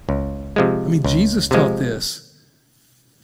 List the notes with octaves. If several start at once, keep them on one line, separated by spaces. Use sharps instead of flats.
C#2
C3 F3 G#3
C#2
C3 F3 G#3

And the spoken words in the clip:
I mean, Jesus taught this.